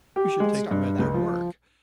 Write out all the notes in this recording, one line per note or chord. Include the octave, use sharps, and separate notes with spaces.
G4
G#3
G2
C#2
F3